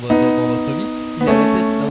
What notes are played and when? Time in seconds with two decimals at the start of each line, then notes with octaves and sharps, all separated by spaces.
0.10 B3 D#4
1.21 B3
1.27 A3 C#4